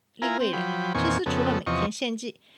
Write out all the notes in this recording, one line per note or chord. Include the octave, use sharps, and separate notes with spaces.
E4 F4 A#4 G#5 A#5
C4
F3 F#3 G5 B5
E2 A#2 D#3 C4 G#5 C#6
F2 C#3 B3 A4
E2 C3 F3 D#5 C#6